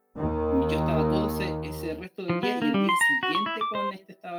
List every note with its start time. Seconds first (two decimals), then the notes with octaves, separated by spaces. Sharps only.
0.16 D#2 D#3
2.30 F3
2.43 B3
2.62 A#3
2.74 G3
2.89 C6
3.01 A#5
3.23 F#4
3.35 C#6
3.46 E4
3.61 D6
3.75 C5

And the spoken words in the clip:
yo estaba todo ese, ese, resto del día y el día siguiente con este estado